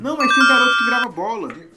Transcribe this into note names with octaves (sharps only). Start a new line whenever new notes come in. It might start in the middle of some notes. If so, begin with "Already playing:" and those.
D6
G6
F6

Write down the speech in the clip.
Não, mas tinha um garoto que virava bola.